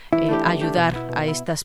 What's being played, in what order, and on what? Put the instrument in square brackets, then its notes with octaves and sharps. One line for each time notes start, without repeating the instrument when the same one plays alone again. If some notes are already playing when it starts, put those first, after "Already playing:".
[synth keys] E3 [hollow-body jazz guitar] E4
[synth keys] A3 D4 G4
E3
A3 D4 G4
B2
B3 E4
B2
B3 E4